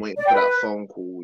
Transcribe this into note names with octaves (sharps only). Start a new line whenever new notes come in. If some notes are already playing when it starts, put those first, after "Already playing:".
D5
G5
B4